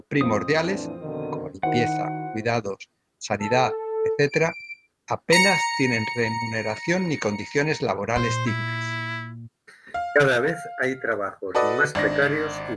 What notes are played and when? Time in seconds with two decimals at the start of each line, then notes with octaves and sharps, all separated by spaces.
0.21 F2 C4 F4 D#6
0.66 A2 E3 D4
1.01 B2 D3 D#3
1.63 D#3 E4 F#4 C5 F#5
3.39 A4
4.27 D7
5.32 A#5 C#7
8.16 A#2 C5
8.47 E4
9.94 F5
11.55 F#4 A4 B4 D5 D#5
11.95 G#1 D4 A#6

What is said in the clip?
primordiales, como limpieza, cuidados, sanidad, etcétera, apenas tienen remuneración ni condiciones laborales dignas. Cada vez hay trabajos más precarios y